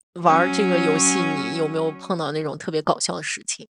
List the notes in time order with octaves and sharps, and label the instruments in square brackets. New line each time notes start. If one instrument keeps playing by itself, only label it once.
[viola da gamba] F#3 C#4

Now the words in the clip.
玩这个游戏，你有没有碰到那种特别搞笑的事情？